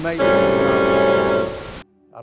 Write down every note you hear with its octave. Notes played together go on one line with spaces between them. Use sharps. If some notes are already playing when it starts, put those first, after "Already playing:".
F#2 A2 C3 G3 C#4